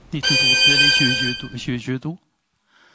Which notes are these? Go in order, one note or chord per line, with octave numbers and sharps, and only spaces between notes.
G6 D#7